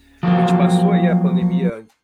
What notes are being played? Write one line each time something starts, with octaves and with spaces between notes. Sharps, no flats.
F3 F#3 A#3 C4